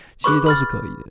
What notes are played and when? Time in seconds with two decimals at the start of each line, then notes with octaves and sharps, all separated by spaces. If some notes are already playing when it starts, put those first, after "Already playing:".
0.24 G#4 B4 B5 C#6 D6 F#6
0.46 B5 F6 A6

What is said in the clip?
其实都是可以的。